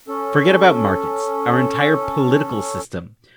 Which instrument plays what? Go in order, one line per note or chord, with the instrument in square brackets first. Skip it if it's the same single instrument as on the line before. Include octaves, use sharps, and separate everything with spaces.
[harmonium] C#4 A4